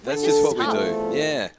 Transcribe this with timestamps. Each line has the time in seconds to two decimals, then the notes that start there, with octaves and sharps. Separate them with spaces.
0.11 D3 A4
0.64 E2 F3 A3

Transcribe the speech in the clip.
That's just just what tough. we do. Yeah.